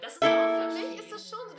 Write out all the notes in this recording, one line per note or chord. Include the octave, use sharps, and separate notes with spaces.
A#3 E4 A4 E5